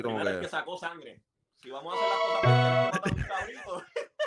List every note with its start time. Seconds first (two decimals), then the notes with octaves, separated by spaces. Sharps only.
1.90 A#4 E5 B5 C#6
2.43 B2 B3 F#5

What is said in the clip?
Y como que... que sacó sangre. Si vamos a hacer las cosas bien, tienes que matar un cabrito.